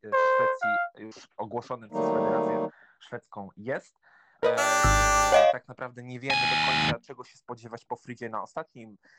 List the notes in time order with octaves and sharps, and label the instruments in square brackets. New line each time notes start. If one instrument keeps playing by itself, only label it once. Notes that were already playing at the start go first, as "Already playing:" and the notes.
[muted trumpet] C5
F5
[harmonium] D#3 F#3 G3 A3 A#3 D#4
[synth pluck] A#4 B4 D#5
[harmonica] D4 G4 [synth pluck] E5
[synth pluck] G#1 E6 A#6
[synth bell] C#5 D#5 F5 [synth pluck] F#5
[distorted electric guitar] D#2 G#5